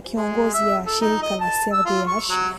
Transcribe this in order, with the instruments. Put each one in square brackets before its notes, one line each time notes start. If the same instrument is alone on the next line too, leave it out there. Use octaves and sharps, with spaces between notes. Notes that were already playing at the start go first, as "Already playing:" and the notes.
[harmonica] G#3
E5
A4
D#4
D#5
A5
E6
F4
C#6
F#3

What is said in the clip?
kiongozi ya shirika la CRDH,